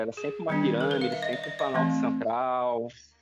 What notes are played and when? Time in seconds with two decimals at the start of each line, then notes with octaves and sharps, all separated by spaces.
0.17 G#4
0.49 D#3 G3 B3 D4
0.81 A#4
0.91 B4
1.01 F5
1.12 E5
1.22 D#5
1.33 D5
1.44 D5
1.59 D#5
1.74 E3 A3 C4